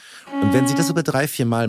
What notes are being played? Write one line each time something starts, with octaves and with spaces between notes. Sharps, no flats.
C#4